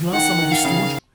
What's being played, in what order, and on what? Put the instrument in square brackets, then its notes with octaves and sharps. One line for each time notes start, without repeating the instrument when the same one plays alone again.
[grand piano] D#3 [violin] F#5
[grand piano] D#3
[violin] F5
[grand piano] C#3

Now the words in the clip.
lança novo estúdio,